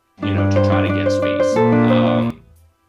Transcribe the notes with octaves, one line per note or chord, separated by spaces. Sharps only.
G2 D4
D4
C5
D4
D4
C5
D4
C5
A#2 A4
D4
C5
D4